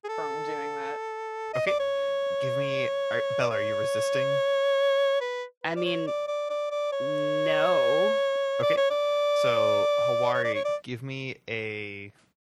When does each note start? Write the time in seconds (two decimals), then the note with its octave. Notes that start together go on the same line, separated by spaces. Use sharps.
0.04 G#4
0.08 A4
1.53 D#5
1.66 D5
1.79 C#5
3.40 D5
3.50 C#5
5.21 B4
5.64 B4
5.76 D5
5.85 C#5
6.07 D5
6.27 D5
6.49 D5
6.71 D5
6.92 C#5
8.62 D5
8.77 C#5
8.90 D5
10.34 C#5
10.44 D5
10.54 C#5
10.65 D5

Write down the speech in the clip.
from doing that. Okay, give me are, Belle. Are you resisting? I mean, no. Okay, so Hawari, give me a